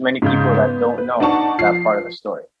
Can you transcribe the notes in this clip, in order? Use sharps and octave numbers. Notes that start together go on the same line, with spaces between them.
G#2 C#3 G6
B3
B4
D4 D#4 F#5 A5 C#6
F3 C7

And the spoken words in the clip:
many people that don't know that part of the story.